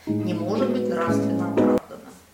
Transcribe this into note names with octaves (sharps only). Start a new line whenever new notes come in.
A2 G#3 D#4
G#3 B3 F#4
A2 G#3 C#4
G#3 B3 D#4 F#4